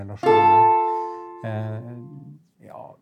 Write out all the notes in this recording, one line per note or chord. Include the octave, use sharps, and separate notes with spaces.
F4 A4